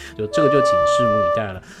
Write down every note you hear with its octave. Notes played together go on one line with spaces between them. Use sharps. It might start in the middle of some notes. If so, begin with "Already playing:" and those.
D5